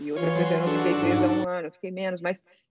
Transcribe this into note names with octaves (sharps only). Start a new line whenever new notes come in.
E3 F4 C#5
F#3 C6
D4 F#4 A4
G#2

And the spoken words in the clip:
E outra coisa, eu não fiquei presa um ano, fiquei menos, mas